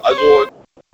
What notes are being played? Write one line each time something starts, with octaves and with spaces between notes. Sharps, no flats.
C#5
C5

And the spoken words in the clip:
Also,